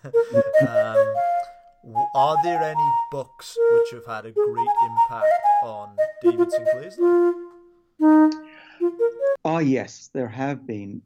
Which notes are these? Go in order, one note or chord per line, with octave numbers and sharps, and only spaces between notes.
A#4
C#5
D#5
D#5
C#5
F5
G#5
G#5
G#5
F5
G#5
A#5
A#4
G#4
A#5
G#5
A#5
A#5
D#5
F5
G#5
D#5
F4
F4
D#5
D#5
F4
D#4
F4
A#4
C#5